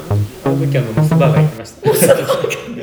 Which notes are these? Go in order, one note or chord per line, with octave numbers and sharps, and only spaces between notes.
G#2
C#3
D#3
E3
D#3
D#3